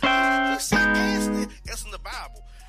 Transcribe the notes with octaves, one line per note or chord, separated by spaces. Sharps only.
C#4 C5 E5 G5
G#3 B3 D#4 G6